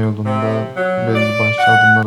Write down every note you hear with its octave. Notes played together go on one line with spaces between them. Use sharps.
C3
F#3
D5
F#5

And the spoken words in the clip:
yolunda belli başlı adımlar